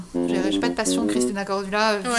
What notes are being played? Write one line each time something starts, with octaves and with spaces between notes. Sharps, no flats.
F2
F2
G#2
G2
F2
F#2
G#2
B2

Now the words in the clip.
Euh, j'ai pas de passion, Christina Cordula, vu Ouais.